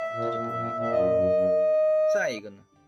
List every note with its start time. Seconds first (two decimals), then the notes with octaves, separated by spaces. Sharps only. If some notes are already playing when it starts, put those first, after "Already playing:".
Already playing: E5
0.13 A#2
0.33 A#2
0.52 A#2
0.72 A#2
0.81 E5
0.91 F#2 D#5
1.11 F#2
1.30 F#2